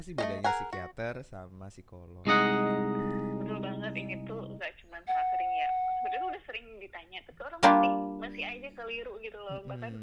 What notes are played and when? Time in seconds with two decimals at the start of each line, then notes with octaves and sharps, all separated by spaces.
0.18 A3 C#4 D#5
0.44 G#4 A#4 F#5 G#5
0.73 F#4
2.26 C2 G#3 D#4 D#5 F#5
5.07 F#5
7.63 G3 A#3 D4 F4 G4